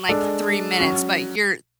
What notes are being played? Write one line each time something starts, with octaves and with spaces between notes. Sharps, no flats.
G#3 D4 A4
F#3 C#4 F#4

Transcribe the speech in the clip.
like three minutes, but you're